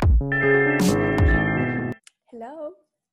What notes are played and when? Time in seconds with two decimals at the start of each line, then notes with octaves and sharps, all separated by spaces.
0.21 C#3
0.42 C#3 G#4
0.54 F#4
0.66 D4
0.88 G#1 E4
1.11 G#1
1.34 G#1
1.56 B2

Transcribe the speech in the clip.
Hello.